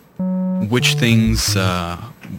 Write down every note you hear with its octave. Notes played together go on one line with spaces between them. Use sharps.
F#3
D3
A#2
A#1
G#2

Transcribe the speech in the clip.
which things, uh,